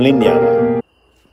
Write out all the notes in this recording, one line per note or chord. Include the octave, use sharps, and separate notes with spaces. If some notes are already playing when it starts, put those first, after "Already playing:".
Already playing: B2 G#4
A#3
G#4
B2 G4 A#4
A#3
B2